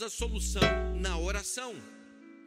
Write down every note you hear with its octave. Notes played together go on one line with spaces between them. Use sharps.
A#1
F#4 E5 G5